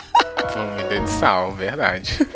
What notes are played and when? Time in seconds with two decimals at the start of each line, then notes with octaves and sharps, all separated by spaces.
0.16 B4 E5
0.37 E3 E4 D#5 F5 C#6
0.78 F#4 C#5
0.96 F#2 A3 A#3 D#4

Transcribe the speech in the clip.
Comida de sal, verdade.